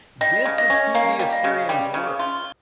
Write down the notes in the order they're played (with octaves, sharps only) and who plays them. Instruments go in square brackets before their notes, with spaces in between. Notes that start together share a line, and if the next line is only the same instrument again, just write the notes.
[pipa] G3 [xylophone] D#5
[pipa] C#3
[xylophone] D#5
[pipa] C#4
[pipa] A#3 [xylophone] F5
[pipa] G3
[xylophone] D#5
[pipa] C#3
G3
C#3
F4